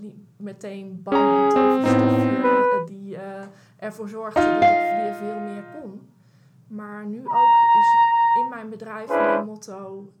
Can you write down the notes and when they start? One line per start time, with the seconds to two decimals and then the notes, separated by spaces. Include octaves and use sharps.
1.12 C#4 G#4 A#5
1.56 C4
1.84 A2 B3 C4 D#4
2.44 B4
4.36 D#4 F4
4.62 F5
7.28 A#5
9.09 C#4 D4 E4 G#4 B4 C5